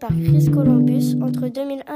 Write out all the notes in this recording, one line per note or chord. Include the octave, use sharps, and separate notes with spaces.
E3
D3
D4
B3